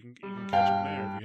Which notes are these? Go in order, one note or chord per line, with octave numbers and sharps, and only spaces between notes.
G3
G3
G2 F5 G5
G3
G3
G3